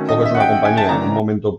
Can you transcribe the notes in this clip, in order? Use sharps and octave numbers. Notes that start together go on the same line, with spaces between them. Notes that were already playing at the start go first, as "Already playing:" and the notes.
Already playing: D#3 F#3 A3 C#4
D#5
E5
F#5
G5
G#5
A5
C#3 E3 A3 D4 A#5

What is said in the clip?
coges una compañía en un momento